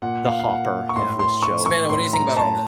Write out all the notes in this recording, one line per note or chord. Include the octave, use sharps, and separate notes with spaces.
A#2 F#5
F5
F5
F#5
C#6
A2 C6
C6
C#6
C#6
A2 C6
A#5
A5